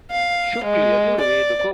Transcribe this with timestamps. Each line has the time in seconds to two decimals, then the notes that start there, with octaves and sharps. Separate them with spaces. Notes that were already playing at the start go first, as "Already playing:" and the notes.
0.11 F5
0.64 G#3
1.20 D5